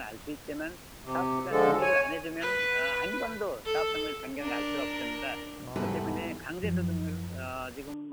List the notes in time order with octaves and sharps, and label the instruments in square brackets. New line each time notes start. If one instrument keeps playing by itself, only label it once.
[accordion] C3
D3 F3 G#3 A4
C#5 G#5
[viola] B4
A4
[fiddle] D4 A#4
[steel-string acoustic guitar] E2 G#2 G3 A4 B4
[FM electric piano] F#2 F3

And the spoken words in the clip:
알수 있지만 사업주가 동의를 안 해주면 어, 한 번도 사업장을 변경할 수 없습니다. 아. 그 때문에 강제 노동을 어, 지금